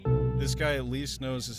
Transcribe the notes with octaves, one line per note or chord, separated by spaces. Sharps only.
B1 C3 A4